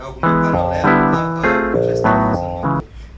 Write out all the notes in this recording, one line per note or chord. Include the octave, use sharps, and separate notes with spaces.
E3 G#3 B3
F2
D3 G3 B3 E4
E3
A3 C4 F4 G#4
A#1
A2 F#3 B3 D#4
F2
C#3 E3 G#3